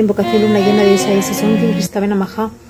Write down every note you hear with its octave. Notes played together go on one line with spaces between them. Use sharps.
A#2 F4
C#3 F#4
D#3 C4
F3 C#4